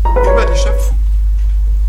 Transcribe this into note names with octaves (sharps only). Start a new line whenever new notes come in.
A#5
B4
C#5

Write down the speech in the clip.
über die Schöpfung.